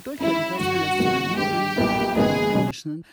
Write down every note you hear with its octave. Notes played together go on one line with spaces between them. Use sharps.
E3 G#3 C#4 E4
G1 G2 D3 F#4
A#1 G#2 D#3 F#3 B3
G2 D#3 G#3 G4
B1 A#2 G3 B3 E4
A#1 G#2 D#3 G#3 B3 G#4
B2 F#3